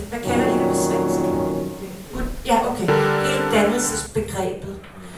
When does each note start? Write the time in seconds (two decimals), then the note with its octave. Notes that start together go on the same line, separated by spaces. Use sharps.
0.24 F2 A#2 D#3 F#3 C#4
2.88 D3 G3 D4 A4 A#4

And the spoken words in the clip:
Hvad kalder I det på svensk? Ja, okay. Hele dannelsesbegrebet.